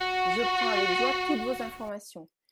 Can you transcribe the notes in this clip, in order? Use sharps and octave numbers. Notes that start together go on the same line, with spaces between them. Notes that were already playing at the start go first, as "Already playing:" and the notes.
Already playing: F#4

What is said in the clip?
je prends avec joie toutes vos informations,